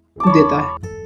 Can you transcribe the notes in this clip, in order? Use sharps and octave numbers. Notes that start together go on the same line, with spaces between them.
C#5 A5 B5 D6